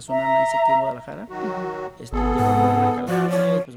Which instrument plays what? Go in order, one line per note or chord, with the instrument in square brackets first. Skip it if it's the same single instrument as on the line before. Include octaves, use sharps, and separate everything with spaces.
[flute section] E5 A#5
[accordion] D#3 F#3 F#4
[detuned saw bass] G#1 [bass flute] B3 [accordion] G#4 A4
[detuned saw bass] G#2 [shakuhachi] F#5
[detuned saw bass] F3 [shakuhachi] F#4 [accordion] D5
[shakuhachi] C#5